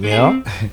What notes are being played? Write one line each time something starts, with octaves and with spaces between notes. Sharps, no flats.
G#3
G#4
C4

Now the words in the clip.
You know,